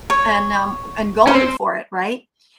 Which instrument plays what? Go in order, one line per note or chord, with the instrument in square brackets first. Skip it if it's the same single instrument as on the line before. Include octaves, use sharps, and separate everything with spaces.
[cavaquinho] C#5
[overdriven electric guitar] C#4 [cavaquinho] C5
[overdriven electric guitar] C4